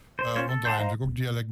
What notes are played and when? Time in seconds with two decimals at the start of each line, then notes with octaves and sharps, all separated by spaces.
0.19 C5
0.36 C#4 F4 C5 C#5
0.49 A4
0.65 F#5 G#5 A5 C6 G6
0.78 C5 D#5 F5 A#5 C6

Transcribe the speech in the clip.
Eh, want daar heb je natuurlijk ook dialect.